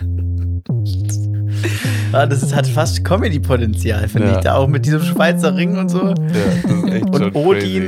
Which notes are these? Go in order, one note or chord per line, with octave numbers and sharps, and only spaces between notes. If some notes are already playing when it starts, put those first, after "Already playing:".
Already playing: F2
A#2
G#2
F#2
G#2
G#2
A#2
C#3
C3
A#2
F2
F#2
F2
F#2
F2
G#2
F#2
F2
F#2
C3
A#2
D#3
F3
F#3
F3
F#3
F3
F#3
F3
F3
D#3
F3
F3
F3
F#3
F#3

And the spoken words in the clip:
Ah, das ist, hat fast Comedy-Potenzial, finde Ja. ich. Da auch mit diesem Schweizer Ring und so. Ja, das ist echt Und schon Odin